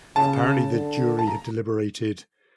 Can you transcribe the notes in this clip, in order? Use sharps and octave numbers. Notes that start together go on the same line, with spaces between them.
C#3 A5
D3
A5
A#5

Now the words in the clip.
Apparently, the jury had deliberated